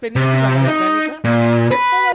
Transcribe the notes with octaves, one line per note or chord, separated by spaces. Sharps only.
C3
D#4
A#2
B4